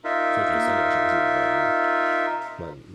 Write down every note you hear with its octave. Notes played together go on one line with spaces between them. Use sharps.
D#4 F4 A#4 E5